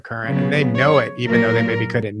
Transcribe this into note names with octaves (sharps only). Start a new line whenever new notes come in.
C#3 F#3 B3
C#5
A#2 F#3 A#3 A#4